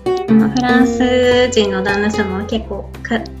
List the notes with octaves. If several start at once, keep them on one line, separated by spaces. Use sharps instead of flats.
F#4
C#3
A#3
B4
G#5
G#4